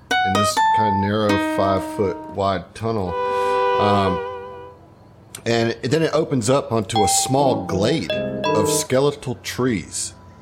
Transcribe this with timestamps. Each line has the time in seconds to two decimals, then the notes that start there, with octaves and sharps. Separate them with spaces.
0.11 F#5
0.35 D#5
0.57 A5
1.29 D#4
3.05 G4 B4
6.96 G5
7.37 E3 F#3 C#4
7.67 E3
8.10 C2 G#3 D#5
8.44 G2 D#3 A4 D#5 B5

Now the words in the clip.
in this kind of narrow, five foot wide tunnel. Um, and then it opens up onto a small glade of skeletal trees